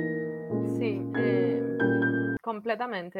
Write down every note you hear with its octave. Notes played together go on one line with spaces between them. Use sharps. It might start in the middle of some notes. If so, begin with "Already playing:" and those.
Already playing: E3 A#3 D#4 A#6
A#2 G#3 C#4
B2 A#3 C#4 G#6
A#2 G3 C#4 G6
G6